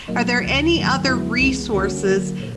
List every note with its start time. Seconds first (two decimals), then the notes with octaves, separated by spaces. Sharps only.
0.08 A#2 F#3 A#3 D#4
0.41 D2 C#3 F3
0.75 G2 D#3 F#3 A#3
1.07 F2 D3 F#3 B3 E4
1.40 C2 C3 E3 G#3 B3
1.73 D3 G3 A#3 C#4 F#4
2.06 D3 F#3 A#3
2.40 A#2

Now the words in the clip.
Are there any other resources